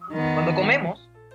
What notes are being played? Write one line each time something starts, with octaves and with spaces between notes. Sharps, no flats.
D#3 B3